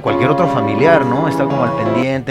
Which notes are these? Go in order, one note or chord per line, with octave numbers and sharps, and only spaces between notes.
C#3 C#4 F4
G3
C#3
E3
C#3 C#4
F4
G3 C4 E4